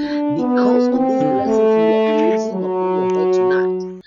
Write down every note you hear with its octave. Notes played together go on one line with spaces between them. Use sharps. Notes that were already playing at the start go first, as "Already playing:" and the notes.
Already playing: D4
B3
C4
A3
F#3